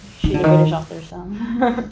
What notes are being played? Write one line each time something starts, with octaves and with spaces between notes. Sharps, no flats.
D#3
D3
D#3